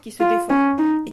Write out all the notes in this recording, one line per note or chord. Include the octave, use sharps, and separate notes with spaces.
F4
C#4
D#4